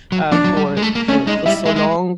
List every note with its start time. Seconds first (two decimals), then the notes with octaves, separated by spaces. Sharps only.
0.12 F#3
0.32 F3 D4
0.44 F#3
0.57 G3
0.77 G#3
0.82 A3
0.95 A#3
1.08 A3 C#4
1.27 G#3 D#4
1.46 G3 E4
1.65 G#3 E4
1.76 G#3